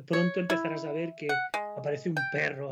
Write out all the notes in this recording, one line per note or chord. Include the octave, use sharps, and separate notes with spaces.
C#5
E4
F#5
G#3
G5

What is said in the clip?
pronto empezarás a ver que aparece un perro,